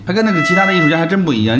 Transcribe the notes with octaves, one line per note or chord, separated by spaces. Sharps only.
E5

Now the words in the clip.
他跟那个其他的艺术家还真不一样。